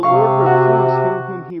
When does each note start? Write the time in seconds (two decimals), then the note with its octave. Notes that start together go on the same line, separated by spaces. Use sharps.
0.03 C3 F5 C#6
0.46 F#4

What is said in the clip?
Lord reproves him whom he